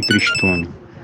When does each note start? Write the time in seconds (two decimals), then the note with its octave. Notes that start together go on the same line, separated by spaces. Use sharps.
0.03 E7
0.11 F#6
0.19 E7
0.27 F6
0.35 E7